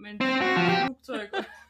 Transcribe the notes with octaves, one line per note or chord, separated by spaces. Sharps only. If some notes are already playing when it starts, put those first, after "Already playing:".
C4
F#4
F3
G4